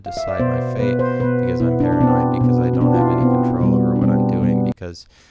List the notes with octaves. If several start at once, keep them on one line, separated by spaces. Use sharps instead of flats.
F5
E5
D5
B2 B3 C5
B2 B3 B4
C5
B2 B3 B4
B2 B3 E4
D4
D4
B2 B3 C4
B2 B3
C4
B2 B3 D4
F4
E4
B2 B3 C4
B2 G3 B3
D4
B2 G3 B3 C4
B2 G3 B3